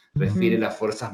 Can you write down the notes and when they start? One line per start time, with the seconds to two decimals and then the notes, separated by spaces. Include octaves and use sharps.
0.16 D3
0.26 G#2
0.35 F#3